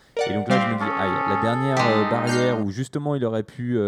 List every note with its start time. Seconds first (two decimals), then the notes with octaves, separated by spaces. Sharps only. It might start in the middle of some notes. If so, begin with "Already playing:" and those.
0.17 A#4 D5 F#5
0.50 G3 C4 G4 F5 C6
0.81 C#4 G#4 A4
1.77 G#3 D#4 G4
2.27 D4 F6 G6 C7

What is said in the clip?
Et donc là, je me dis, aïe, la dernière barrière où justement il aurait pu